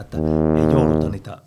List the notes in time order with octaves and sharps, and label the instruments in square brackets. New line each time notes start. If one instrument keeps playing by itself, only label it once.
[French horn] D#2